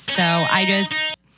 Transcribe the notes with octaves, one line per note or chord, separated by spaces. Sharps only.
C#4
D#4
D#4